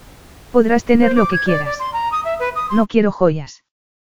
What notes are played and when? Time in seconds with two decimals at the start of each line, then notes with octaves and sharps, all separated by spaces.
1.01 C5
1.15 D6
1.33 G#6
1.47 D5
1.65 D5
1.79 C6
1.93 A#5
2.11 D#6
2.24 E5
2.39 B4
2.55 D#6
2.69 C6